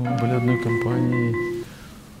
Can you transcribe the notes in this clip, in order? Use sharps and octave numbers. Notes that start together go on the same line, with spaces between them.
F#3 A#3 C#4 F5
F5
F#4
F4
F4
F3 G#3 C#4 D#4
F4
F4